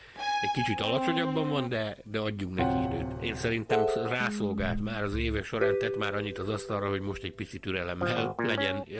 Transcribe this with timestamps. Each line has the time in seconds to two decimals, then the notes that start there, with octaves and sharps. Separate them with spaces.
0.19 G#5
0.78 C4
2.58 D1 C3 F4 C#5 F#5 G5
3.69 G#4 A4 C5 E5 F#5
4.21 G#3
5.13 C#2
5.61 G4 B4
8.01 F3
8.17 G#1
8.39 A#2
8.58 C#4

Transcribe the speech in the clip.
egy kicsit alacsonyabban van, de, de adjunk neki időt. Én szerintem rászolgált már az évek során, tett már annyit az asztalra, hogy most egy pici türelemmel legyen